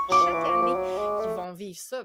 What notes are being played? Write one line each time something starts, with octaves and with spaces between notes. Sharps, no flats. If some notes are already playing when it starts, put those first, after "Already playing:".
Already playing: C#6
F#3 D6
F3
E3
F3
F3
F#3
G#3
A3